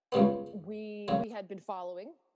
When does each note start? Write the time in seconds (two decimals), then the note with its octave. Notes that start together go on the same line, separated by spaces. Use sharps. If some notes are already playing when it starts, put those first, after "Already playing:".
0.12 C#2 C#3 G3 B3
1.08 C#3 F#3